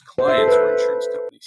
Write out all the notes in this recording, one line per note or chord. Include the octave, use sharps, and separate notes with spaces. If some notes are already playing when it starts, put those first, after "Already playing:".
C5
E5
A4
B4